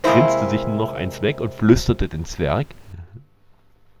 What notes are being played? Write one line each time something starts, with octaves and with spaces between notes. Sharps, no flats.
C3 G#3 A#3 E4 C5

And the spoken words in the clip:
grinste sich nur noch eins weg und flüsterte den Zwerg.